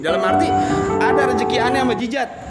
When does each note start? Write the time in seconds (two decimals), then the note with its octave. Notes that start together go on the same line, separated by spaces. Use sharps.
0.08 G3 E5
0.29 G2 F#5
0.49 G2 F#5
0.70 D#3 G4
0.90 G2 A4
1.09 E2 G4
1.30 E2
1.37 A4
1.51 B2
1.65 F#4
1.71 E2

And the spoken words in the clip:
Dalam arti ada rezeki aneh sama jijat